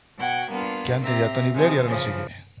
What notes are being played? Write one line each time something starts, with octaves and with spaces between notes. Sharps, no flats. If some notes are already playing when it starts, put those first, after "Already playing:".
B2 F#4 F#5 G5 G#6
G3 A#3 B3 D4 F4
C4 G4 E5 A#5
C3 D#3 F3 G#3 G#4
C#3 E3 F3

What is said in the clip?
Que antes era Tony Blair y ahora no sé quién es.